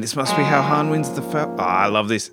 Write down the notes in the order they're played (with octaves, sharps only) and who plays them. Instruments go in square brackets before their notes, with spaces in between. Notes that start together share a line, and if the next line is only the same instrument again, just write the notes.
[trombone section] G#2 F3 A#3 C#4 [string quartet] F#3 G#3